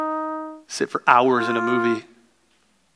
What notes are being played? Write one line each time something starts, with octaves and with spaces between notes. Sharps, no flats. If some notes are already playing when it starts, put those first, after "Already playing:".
Already playing: D#4
F4